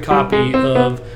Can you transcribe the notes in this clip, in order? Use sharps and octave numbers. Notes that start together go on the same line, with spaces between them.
G3
G#3
C4
B3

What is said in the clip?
copy of